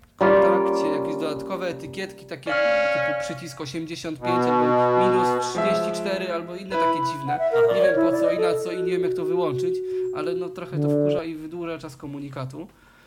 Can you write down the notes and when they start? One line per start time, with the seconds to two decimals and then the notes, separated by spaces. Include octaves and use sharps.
0.21 G3 A#3 C#4 F4
2.47 C#4 D5 F5 F6
4.21 B2
5.55 F3 G#3 E5
6.72 E4 B4 B5
7.28 F#5
7.39 E5
7.52 A#4
7.68 D5
7.82 C#5
7.96 E4
8.11 D5
8.24 D#5
8.38 A4
8.73 F#4
10.71 D3